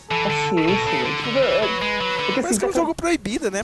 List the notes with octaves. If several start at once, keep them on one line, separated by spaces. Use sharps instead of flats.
E3 A4
D3
B2
C#3
D3
D3
E3
F#3 B4
G#3
F#3
D3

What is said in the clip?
Paciência, velho. Tipo, velho, é, é que assim. Parece que é um jogo proibido, né?